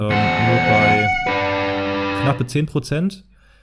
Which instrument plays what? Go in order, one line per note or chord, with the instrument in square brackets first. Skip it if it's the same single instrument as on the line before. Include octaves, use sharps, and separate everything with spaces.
[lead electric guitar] E2 C5 [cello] F#5
[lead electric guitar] D4 B4